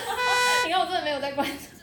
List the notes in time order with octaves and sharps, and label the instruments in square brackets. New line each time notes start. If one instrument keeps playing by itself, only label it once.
[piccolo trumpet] B4